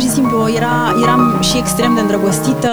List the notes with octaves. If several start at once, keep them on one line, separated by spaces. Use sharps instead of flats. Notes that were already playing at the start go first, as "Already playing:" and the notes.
Already playing: A1
D#3
A1 C#6
D#3
D#3
D#3
F#3 D#6
D#3 C#6
B1 D#6
B1
B1
B1
D#4 C#6
D#4
A3
D#3
C#3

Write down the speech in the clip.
și simplu era, eram și extrem de îndrăgostită,